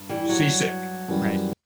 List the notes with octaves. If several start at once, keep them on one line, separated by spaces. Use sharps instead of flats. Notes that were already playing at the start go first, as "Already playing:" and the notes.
Already playing: G2
E3 G3
F#3
F#2 E3 G3